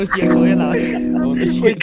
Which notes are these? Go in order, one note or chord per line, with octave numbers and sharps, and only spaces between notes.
F3 B3 D#4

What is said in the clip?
es cierto. Era la... No, no es cierto.